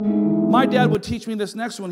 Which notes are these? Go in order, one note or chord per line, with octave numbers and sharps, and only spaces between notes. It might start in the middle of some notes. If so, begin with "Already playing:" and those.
Already playing: G#3 A3
D#4
E3
B3
G#3
D#3